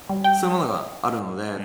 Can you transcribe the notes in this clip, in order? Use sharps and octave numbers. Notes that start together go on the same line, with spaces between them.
G3
G5